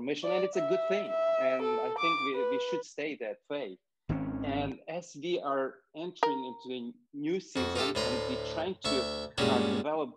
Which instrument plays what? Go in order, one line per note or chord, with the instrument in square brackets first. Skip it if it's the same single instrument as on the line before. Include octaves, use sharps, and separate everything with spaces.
[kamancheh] D5
E5
E5
A4
D6
B4
[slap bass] G#1 D#3 C4 C#4
[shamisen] A#4
[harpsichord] F2 F#4
D#4 F4 G4 A4
D2 A2 B4 A#5 C6
D2 E5 C#6
G2 A#2 G#3 C#4 F#4 G4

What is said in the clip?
mission, and it's a good thing. And I think we, we should stay that way. And as we are entering into a new season and we're trying to uh, develop